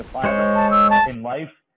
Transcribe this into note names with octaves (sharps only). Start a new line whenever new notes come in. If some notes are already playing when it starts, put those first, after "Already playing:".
G#3 C5 C#5
A5
E6
A5